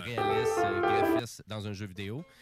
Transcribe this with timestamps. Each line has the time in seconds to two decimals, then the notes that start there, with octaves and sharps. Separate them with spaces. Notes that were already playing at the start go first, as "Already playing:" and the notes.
0.18 G4
0.29 A4
0.57 F4
0.83 G4
1.02 E4